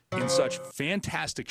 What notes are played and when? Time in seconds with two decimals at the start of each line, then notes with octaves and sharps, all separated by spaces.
0.12 F#3
0.20 C#3 F3